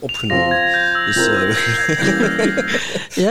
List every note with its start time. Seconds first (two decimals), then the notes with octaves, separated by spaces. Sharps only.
0.09 F7
0.30 F3 C4 F4 A#6
0.51 G#6
0.74 G6
0.95 E6
1.16 F3 C4 E4 A#4
1.37 E6
1.58 C7
1.80 G#6
2.01 E3 G3 A#3 C#4 A#6
2.22 F6
2.44 F6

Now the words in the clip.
opgenomen. Dus uh, we, ja,